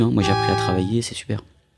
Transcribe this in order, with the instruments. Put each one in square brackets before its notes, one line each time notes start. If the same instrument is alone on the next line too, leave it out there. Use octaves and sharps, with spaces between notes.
[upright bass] A1 [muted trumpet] G4 [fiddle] G#5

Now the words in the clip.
Hein. Moi j'ai appris à travailler, c'est super.